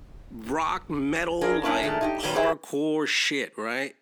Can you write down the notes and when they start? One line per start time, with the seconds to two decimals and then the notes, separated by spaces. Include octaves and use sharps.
1.41 D4 F4 G#4 A#4
1.63 F#2 C#4 D4 E4 A#4 F5
1.83 A#2 D#3 G#3 A3
2.01 D#4 F4 G4
2.23 A#2 D#3 F#3 G3 B4
2.34 G4 G#4 B4 C5 E5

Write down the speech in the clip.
rock, metal, like hardcore shit, right?